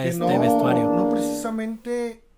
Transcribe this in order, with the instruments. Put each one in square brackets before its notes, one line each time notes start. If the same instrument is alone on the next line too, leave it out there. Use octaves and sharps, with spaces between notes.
[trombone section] E2 A#3 D4